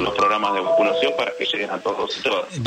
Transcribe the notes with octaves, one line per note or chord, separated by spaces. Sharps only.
D6
B5
E5
B4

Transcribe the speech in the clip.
los programas de vacunación para que lleguen a todos y todas.